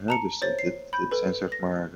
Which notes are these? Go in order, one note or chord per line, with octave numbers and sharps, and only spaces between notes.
A5 A#5 C#7
C5 C#5 A6
C7
B5 G6
A4 B4
A#6